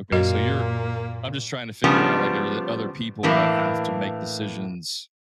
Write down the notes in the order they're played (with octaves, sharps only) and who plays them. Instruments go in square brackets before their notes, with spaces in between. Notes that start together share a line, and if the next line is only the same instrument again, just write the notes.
[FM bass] F#2 [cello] A#2 [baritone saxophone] A#3 [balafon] F#4 D#5
[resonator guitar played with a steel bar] C#3 F3 G3 B3 D4
A2 E3 A#3 D4